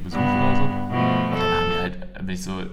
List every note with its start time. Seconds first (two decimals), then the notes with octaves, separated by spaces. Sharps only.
0.13 G2 B3
0.91 B2 F3 A3
1.34 A4